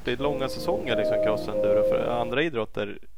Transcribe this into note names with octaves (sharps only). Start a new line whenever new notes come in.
D#2 D#3 A#3 D#4 C5
F2 D#3 A#3
G2 G3 A#3 D#4 D#5
A#2 F3 D#4
A#2 G3 D#4 C5
D#2 D#3 A#3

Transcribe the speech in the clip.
Det är långa säsonger liksom cross enduro. För andra idrotter